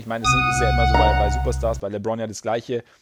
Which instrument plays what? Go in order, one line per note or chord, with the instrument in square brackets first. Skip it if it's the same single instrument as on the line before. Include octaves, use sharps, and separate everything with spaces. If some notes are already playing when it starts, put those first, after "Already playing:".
[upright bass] C2 [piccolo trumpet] F#5 [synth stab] D#6
[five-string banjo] A#5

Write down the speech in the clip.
Ich meine, es ist ja immer so bei, bei Superstars, bei LeBron ja das Gleiche,